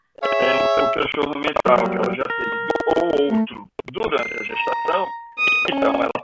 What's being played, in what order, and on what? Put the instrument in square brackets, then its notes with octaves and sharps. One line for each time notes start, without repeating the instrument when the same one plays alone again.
[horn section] G#4 C#5 E5
[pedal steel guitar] F#3 G3 A#3
A#4
[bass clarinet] A3
[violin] C7
A#5
D#6
C#4